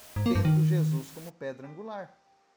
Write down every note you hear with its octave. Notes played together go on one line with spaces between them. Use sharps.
G#2
A#3
G2
D#3